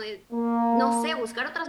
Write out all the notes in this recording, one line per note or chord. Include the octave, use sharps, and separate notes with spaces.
A#3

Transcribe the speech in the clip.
de, no sé, buscar otras